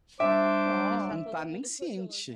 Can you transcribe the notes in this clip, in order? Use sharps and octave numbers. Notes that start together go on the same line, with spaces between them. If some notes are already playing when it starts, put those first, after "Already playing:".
G3 D4 C5 E5 D6